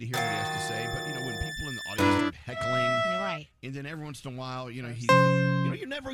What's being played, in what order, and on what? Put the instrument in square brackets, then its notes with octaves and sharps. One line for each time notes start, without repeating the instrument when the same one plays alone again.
[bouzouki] D#3 F#3 F4 [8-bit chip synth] A6
[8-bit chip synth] G2 [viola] D4 E4 [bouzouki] B4 A#5
[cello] E5
[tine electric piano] C3 F3 C#4 [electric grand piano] C5